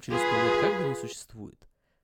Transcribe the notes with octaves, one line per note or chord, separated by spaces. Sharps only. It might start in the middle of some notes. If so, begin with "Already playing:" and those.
F4 G#4 B4